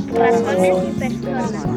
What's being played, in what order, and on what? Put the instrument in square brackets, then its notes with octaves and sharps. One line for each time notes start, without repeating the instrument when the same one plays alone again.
[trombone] A#3
F#3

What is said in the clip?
Razones y personas.